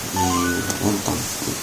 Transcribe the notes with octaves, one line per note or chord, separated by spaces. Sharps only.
A5
F#5
C6
D6
F#6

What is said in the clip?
и он там